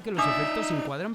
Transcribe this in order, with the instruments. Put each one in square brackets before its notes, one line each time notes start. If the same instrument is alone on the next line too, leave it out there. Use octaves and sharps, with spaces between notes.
[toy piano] D4 D6 D#6 [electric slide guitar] D#4 D5 [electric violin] E5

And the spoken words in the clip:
que los efectos se encuadran